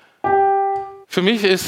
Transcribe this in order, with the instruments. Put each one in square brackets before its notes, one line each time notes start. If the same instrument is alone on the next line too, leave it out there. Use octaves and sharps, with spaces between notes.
[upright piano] G4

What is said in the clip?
Für mich ist